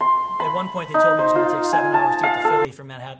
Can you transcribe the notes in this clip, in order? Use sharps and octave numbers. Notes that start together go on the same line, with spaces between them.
C6
B5
D#4
C5
F4
G#5
A5
F5
A4